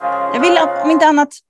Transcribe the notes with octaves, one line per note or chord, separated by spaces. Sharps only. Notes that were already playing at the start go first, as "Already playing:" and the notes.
Already playing: C#3 F3 G#3 F4 A#4
G#4
C#3 F3 G#3 F4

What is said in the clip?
Jag vill om inte annat,